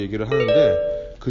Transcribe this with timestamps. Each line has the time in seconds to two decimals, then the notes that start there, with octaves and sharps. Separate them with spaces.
0.32 A4
0.40 B4
0.48 D5